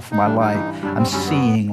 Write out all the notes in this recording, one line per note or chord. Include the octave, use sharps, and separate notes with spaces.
D#4
G2 E3 G3 D4
D#4
G2 E3 G3
F#2 D3 G3 D4
C4
F#2 D3 G3 C#4
B3